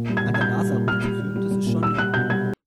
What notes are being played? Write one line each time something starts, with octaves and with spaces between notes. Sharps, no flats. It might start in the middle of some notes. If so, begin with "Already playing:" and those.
Already playing: A#2
G3
G#6
A#2
G#6
G3 G6
G3
A#2
G3 F6
G3
G3
G3
G3
A#2
G3 E6
G3 F#6
B2 G6
G3 G#6